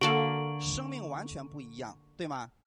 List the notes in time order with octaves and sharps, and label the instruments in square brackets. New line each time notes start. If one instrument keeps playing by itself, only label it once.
[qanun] D3 A#3 [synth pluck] F#4 A4 F5 [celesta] C#6 D7 F#7